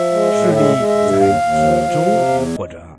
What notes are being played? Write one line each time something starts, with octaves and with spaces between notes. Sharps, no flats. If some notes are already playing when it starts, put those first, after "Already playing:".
Already playing: F3 E5
G#3
A2
G#3 E5
G#3
E5
G2
D#2 F5
D#2
F3
F3
C3
E2